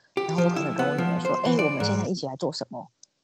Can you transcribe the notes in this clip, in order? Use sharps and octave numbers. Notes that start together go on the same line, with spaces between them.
G4
F3
E4
B3
F3
C5
E3
D5
G#2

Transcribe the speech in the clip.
然后我可能跟我女儿说，哎、我们现在一起来做什么？